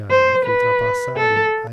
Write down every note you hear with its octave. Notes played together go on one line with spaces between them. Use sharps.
C5
B4
A4